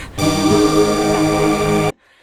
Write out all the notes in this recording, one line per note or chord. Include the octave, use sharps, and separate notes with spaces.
G2 D#3 D6
G#2 D#3